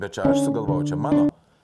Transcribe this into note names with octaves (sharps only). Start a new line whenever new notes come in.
D3 C#4
D3
D4